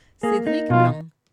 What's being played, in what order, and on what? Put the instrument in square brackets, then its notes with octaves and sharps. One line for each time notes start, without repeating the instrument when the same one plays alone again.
[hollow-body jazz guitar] A#3 [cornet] G#4
[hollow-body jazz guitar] D#4
[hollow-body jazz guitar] B2 [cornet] F4